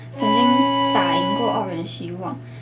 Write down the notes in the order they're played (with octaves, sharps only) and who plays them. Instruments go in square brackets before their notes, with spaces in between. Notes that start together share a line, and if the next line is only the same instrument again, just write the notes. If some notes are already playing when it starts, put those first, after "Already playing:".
[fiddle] C#4 B5